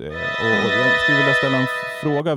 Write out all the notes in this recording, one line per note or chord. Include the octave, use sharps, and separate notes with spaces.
B4 D#5 E5 D#6 A6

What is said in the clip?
Eh, och, mm. Jag skulle vilja ställa en fråga,